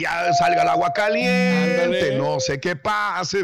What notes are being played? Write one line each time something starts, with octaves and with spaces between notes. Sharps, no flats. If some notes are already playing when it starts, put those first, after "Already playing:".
F5
D#5
F#3
C5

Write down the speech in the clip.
ya salga el agua caliente, Ándale. no sé qué pase,